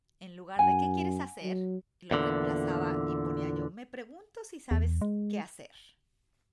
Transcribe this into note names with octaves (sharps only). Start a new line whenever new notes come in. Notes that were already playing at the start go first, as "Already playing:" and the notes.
F#2 F#5 G#5
F#3
E2 A#2 D3
E2
G#3